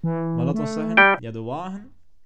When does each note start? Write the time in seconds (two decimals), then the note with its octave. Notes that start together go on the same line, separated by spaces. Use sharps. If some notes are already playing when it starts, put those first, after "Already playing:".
0.04 E3
0.54 A3
0.97 G3 G5